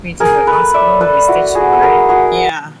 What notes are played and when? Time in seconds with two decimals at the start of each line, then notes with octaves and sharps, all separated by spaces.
0.20 G#4 A#4
0.47 A4 B4
0.74 D5 E5
1.01 A4 B4
1.28 E4 F#4
1.55 F#4 G#4
1.73 A4
1.82 G#4 A#4
2.09 F#4 G#4